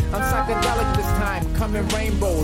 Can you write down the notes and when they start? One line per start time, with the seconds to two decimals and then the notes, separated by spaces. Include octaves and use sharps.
0.18 C4 G5
0.37 G#5
0.46 F4 G#4
0.56 G#5
0.74 C4
1.02 F4 G#4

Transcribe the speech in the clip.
I'm psychedelic this time, coming rainbow.